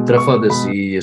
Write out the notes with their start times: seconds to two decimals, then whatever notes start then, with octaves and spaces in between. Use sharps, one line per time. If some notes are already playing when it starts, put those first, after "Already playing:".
Already playing: B2 G#3
0.17 C#6
0.50 B2 G#3 B5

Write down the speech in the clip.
träffades i